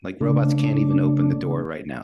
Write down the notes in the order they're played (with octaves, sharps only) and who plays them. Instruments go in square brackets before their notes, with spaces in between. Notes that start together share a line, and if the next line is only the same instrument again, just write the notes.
[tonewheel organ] C#3 A3 D4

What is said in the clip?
Like robots can't even open the door right now.